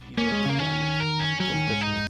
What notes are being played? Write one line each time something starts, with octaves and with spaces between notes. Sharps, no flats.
A#3 C#4
G#3
C#3 A#3
D#3 C#4
A#4
C#4
F#3 C#4
D#3
G#2
D#4